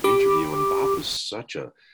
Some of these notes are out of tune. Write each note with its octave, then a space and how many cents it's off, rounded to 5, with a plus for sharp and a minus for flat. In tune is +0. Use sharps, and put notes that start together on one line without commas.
G4 +10 B5 +0 D6 +0